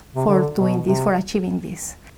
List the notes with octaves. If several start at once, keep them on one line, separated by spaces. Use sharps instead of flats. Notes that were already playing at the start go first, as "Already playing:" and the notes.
C3
D3
B2
C3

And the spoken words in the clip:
for doing this, for achieving this.